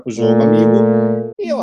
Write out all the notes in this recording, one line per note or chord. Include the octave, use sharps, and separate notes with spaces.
A#2 A3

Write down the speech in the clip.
pro jogo, amigo. E eu Hum.